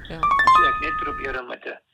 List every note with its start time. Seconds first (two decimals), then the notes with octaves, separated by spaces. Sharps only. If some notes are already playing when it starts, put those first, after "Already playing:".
0.23 D6
0.31 C#6
0.39 A6
0.47 C6
0.55 D#6